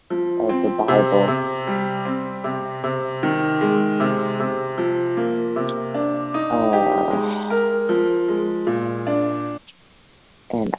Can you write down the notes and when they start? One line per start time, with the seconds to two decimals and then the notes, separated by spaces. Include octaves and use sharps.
0.10 F3
0.49 C4
0.88 C3
1.28 C3
1.67 G3
2.05 C4
2.44 C3
2.84 C3
3.23 D#3
3.61 G#3
4.00 C3
4.40 C3
4.78 F3
5.17 A#3
5.56 C3
5.94 D4
6.34 D#4
6.73 G4
7.11 G#3
7.50 A#4
7.89 F3
8.28 G#3
8.67 A#2
9.07 D4